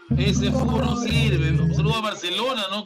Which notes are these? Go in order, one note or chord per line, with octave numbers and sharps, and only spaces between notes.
D#2 C#3 A#3
B3
F#3 A#3
G#3 B3
D#2 C#3
D#3
E3
D#3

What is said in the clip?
Ese fútbol no sirve. Un saludo a Barcelona, ¿no?